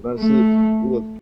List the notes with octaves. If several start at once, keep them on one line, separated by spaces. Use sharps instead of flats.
A3